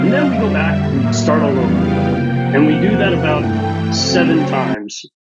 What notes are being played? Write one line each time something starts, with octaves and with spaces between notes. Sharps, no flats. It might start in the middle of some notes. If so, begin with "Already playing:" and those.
Already playing: C#3 F#3 C4 D#5 F5
F2 D3 G3 E5
A2 F#3 A#3
F2 C#3 E3 G3 B3 F5
G5
C3 F3 A#3 G5
F#5
E2 C3 F3 A#3 F#5
F#5
G2 E3 A3 G5
C#3 F#3 A3 C4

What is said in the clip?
And then we go back and start all over. And we do that about seven times.